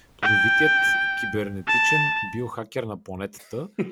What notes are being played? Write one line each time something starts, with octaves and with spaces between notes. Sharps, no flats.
G5
A5